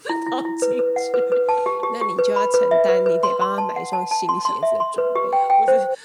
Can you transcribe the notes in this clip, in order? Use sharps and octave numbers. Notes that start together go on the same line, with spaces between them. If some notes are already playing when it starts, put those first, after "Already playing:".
E4
E4
E4
B4
B4
F#5
B4
B4
A5
G4
G4
G4
B4
B5
B4
E5
B4
B4
C6
C6
A5
F#5
A5
A5
C6
C6
E5
C6
B4
G4
G5
G5
C5